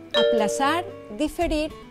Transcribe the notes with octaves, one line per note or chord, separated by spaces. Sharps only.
A#4 D5